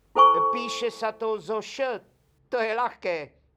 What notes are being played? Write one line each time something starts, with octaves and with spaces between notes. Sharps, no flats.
E4 A4 C5 G#5 C#6